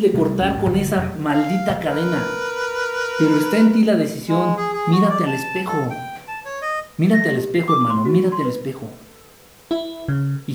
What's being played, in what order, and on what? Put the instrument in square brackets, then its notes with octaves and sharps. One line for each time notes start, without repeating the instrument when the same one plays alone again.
[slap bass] C3 G3
G#1 C#2 C#3 C#4
G#2
G1
F2 C3
[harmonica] F5
A#4 B4
[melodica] G#3
G#4
G#4
F#4
D5
A5
A4
G5
A5
C#5
D#5
[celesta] A#6
G4
C7
D6
C6
F#4
C6
B4
[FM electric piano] E4
C#3